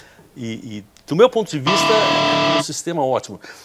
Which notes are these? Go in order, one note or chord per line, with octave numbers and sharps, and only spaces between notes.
D3 E4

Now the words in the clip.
e, e do meu ponto de vista, é, é, um sistema ótimo.